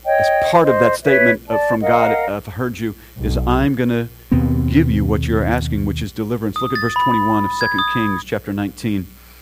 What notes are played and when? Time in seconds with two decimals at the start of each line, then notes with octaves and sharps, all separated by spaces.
0.06 C#5 D#5 G5
0.62 C5 D#5
1.03 B4 C#5 E5
1.49 D5 A5
1.81 A#4 D#5 F5 F#5
3.18 B1
4.31 D#2 B2 B3 C4
6.56 D#6
6.75 A6
6.96 B5
7.61 G#6
7.79 D#6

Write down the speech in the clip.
as part of that statement uh, from God, I've heard you, is I'm going to give you what you're asking, which is deliverance. Look at verse 21 of 2 Kings chapter 19.